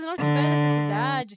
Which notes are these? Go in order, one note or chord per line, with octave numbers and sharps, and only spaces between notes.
D3